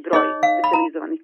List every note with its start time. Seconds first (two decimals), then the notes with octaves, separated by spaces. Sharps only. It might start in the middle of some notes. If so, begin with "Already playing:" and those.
0.13 D#4 G#4 C#5 D#5
0.43 F5
0.64 B5
0.73 A#5